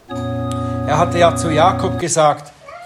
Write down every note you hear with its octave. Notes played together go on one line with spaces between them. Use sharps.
F2 A#2 B3 C#4 C#5 D#6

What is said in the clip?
Er hatte ja zu Jakob gesagt,